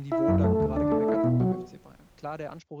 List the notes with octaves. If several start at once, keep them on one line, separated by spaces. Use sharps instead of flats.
E4
F#2
A3
D2
D4
A3
E4
B2
F#3